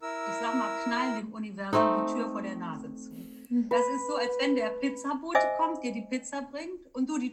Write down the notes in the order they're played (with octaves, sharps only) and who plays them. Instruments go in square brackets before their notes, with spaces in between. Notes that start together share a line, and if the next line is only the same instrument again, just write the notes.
[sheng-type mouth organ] E4 A#4 E6
[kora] A3 C4 D#4
[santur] B4
[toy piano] C5 D#5 E5 G#5 D6 E6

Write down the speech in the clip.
ich sag mal, knallen dem Universum die Tür vor der Nase zu. Hm. Das ist so, als wenn der Pizzabote kommt, dir die Pizza bringt und du die